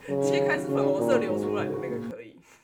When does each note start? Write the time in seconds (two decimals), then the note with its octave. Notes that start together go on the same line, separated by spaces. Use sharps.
0.09 C#3 F#3
0.23 D#3
0.38 C#4
0.54 C#4
0.69 C#3 F#4
0.84 D#3
0.99 A#2 F#4
1.14 F#4
1.29 G#2 G#3
1.44 F#4
1.59 C#3
1.74 F#4
1.90 A#2